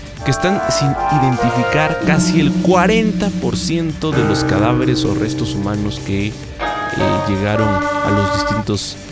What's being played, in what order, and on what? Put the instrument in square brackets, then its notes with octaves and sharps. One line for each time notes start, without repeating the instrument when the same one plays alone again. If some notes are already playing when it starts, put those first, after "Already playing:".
[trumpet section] A3 D4 G5
A#3 E4 F4 E5 F#5
F4 G#4 A#4 D5 G5
A#4 C5 D#5 F5
[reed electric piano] F3 F#3 D#4 E4
[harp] C2 D3 D#4 F#6
[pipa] E3 A#3 D#4 G#4
D3 C#4 D#4
[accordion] D4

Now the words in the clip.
que están sin identificar casi el 40% de los cadáveres o restos humanos que eh, llegaron a los distintos